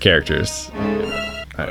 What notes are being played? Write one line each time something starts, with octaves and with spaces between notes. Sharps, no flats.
D#4
G#2 C#3 A3
E5 F6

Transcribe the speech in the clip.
characters. Oh